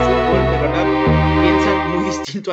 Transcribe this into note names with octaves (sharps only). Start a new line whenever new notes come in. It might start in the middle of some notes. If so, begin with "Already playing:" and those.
Already playing: B1 B2 B3 F#4 A4 E5
C2 C3
D#4 G4 C5
D#2 D#3